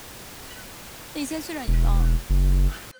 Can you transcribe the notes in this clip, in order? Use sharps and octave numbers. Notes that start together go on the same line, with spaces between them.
E1
F#1